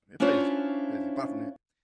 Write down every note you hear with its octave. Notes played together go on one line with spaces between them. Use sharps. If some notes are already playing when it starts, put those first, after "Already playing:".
C#4 D4 E4 F4 C5 C#5